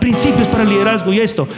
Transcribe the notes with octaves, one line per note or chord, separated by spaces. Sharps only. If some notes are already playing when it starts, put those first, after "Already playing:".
G#2 C3 E3 G3 B3 B4
D#4 F#5 F#6
A2 A3 E6
A#4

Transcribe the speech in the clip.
principios para el liderazgo y esto,